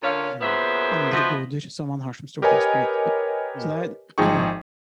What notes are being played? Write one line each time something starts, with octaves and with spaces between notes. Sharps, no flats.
A#2 D3 C#4 C#5 F5
F#2 A#2 C#3 B3 C5 E5
F3 B3 E4 F#4 C5 D#5
G4 A#4 B4 C#5 D#5 G#5
G#1 F3 D#4 G#4 G5 C#6